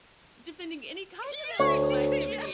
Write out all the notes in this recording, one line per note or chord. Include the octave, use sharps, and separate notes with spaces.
D2 C#5